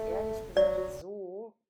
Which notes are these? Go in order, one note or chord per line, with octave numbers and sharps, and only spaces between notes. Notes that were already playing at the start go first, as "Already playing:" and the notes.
Already playing: A3
F#3 D5
F#3